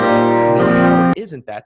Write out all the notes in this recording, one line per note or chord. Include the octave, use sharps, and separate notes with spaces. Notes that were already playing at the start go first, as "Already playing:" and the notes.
Already playing: A#2 G3 A#3 D#4 G4 C5
F3 C4 G4